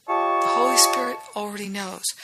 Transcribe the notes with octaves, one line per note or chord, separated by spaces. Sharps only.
F4 G4 C#5 D#5 A5 C#6